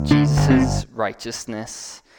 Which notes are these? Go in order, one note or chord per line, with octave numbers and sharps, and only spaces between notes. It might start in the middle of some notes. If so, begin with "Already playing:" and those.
Already playing: D2
D3 D4
G1
C4